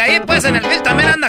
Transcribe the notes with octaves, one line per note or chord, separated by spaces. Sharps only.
A3 G#4
E2 F3 G3
E2 G#2 E3
C4 D4 G#4 B4 F#5
D2 D3 E3 F#3 B3 G#5
A1 D#4 G4 A#4 F#5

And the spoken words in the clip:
ahí pues en el fil también anda